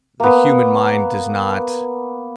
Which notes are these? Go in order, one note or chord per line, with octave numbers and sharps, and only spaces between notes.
A#3 B3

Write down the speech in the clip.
the human mind does not